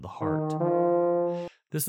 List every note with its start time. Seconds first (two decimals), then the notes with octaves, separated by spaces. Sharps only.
0.21 D#3
0.60 F3